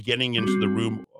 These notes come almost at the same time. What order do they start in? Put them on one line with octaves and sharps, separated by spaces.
G3 F#4 C4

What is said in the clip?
getting into the room